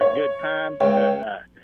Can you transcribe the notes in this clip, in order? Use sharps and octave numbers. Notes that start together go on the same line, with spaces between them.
C#5
C#2 C#5 G5